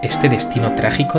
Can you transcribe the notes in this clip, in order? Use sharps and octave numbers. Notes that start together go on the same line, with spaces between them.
B2 D#3 G#3 C4 E4 G#4
F#3 A#3 C#4 E4 G4